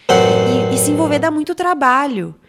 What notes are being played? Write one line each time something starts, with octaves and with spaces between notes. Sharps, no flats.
A1 F#2 C4 F#5 C6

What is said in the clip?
E, e, e, se envolver dá muito trabalho